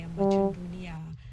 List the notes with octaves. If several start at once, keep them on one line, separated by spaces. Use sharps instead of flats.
G3